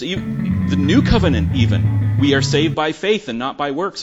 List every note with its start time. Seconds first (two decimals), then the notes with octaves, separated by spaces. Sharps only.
0.16 C#3 A3
0.39 F#3
0.50 F#2 F#3
0.61 E3
0.83 B2 D#3
0.95 E3
1.00 D#3
1.17 E2 E3
1.50 G#2 B3
1.68 B3
1.84 G#2 C#4
2.01 B3
2.18 C#3 B3
2.35 B3
2.52 A3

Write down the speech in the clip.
The new covenant even. We are saved by faith and not by works.